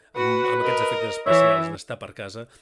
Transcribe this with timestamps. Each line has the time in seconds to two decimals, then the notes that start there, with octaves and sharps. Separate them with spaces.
0.16 F#4 B4 F#5
0.62 A#4 D#5
1.27 E3 C#5 E5